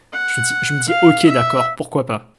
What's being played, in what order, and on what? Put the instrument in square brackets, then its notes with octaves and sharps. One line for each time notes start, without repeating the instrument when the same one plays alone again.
[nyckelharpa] F#5
F5
E5